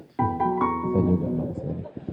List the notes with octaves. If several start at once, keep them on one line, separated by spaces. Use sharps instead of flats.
E2 G5 B5
B2 F#3 G5 B5
B5
E2 A#5 C#6
B2 F#3
E2
B2 F#3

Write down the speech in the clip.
Saya juga mau.